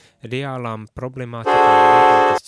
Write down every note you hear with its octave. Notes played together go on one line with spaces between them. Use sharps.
D4 F#4 G#4 A4 C5